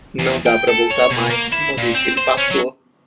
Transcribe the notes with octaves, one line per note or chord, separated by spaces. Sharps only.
E2
G5
A4
C#5
B2
A#3
E4
A#2
C4
C5
C#4
F#3